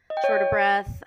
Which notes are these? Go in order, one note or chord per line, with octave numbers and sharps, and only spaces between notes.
D#5
G5
C#5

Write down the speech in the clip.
short of breath.